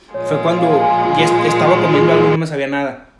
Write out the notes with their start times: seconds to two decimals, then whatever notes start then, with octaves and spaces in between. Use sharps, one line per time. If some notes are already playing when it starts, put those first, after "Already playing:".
0.14 A#2 F3 G#3 C#5
0.59 F5
0.81 G#5
1.05 F4
1.82 F4
1.94 G#4